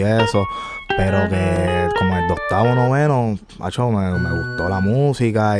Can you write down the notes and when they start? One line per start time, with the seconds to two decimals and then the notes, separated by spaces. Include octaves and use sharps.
0.20 A#4
0.34 C#6
0.90 G4
1.08 G#3
1.33 E3
1.68 G#4
1.96 A#4
2.12 A4
2.37 D5
2.65 A#4
4.12 B2 F#6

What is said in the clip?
eso. Pero que como el de octavo, noveno, macho, me, me gustó la música